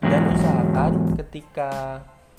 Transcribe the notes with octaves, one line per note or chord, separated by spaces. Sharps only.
E2 G#2 F#3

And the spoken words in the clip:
Dan usahakan ketika